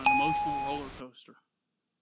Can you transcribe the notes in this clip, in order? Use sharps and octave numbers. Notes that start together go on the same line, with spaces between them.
G#5